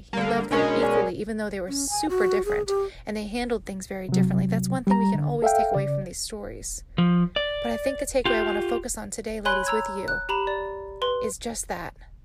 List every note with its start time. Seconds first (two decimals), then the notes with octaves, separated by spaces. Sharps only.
0.13 D3 G3 A#3
0.51 B2 G#3 C#4 D4 A#4
0.81 A#4 D5 G#5
1.68 C#4
1.89 G#5
2.09 F#4
2.45 G#4
2.67 G4
4.09 C3 F#3
4.87 G3 A#5
5.14 D3
5.42 A4 E5 F5 G5
5.75 C#3 D5
6.98 F3
7.36 D5
8.25 F4 G4
9.45 C#5 G#5 B5 C6 F#6
9.66 A#5 E6 G#6
10.08 F#6
10.29 G4 A#5 B5 E7
10.47 D5
11.02 B4 C6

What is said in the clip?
He loved them equally, even though they were super different and they handled things very differently. That's one thing we can always take away from these stories. But I think the takeaway I want to focus on today, ladies, with you is just that